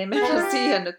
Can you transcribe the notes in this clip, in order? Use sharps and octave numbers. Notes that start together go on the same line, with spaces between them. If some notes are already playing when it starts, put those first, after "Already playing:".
G#4
B3
D#4
F4
G4